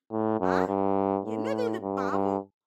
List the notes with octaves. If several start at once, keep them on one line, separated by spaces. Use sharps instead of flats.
A2
F#2
G2
A2
G2
G2